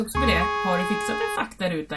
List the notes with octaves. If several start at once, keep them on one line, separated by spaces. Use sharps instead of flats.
D2 G#4 C#6
C#6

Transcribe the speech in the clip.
också på det. Har du fixat en faktaruta